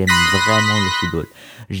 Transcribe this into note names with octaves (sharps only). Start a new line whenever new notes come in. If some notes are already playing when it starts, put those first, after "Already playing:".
B5 C6 D#6 F#6 A#6 B6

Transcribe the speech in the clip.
aime vraiment le football. Je